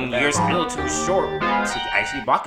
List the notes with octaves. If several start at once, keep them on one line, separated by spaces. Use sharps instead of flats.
F4
G#2 F3 G3 A#6
B3
D#2 G4 A6
G#3 B3 F4 C5 F5
F#5 G5 A#5 F#6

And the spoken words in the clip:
it and you're still too short to actually block